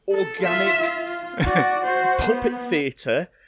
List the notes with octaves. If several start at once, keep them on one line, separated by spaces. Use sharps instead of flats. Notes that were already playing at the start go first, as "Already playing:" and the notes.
A4
F4 E5
F4
F#4 D5
F#4 C5
B3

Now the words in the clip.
organic puppet theatre